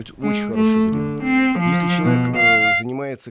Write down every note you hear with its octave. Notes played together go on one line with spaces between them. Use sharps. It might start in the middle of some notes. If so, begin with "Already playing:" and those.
G#3
A3
D3
C4
F3
B2
F5